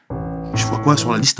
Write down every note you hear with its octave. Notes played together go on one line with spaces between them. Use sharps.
A1
A2
E3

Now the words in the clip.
Je vois quoi sur la liste?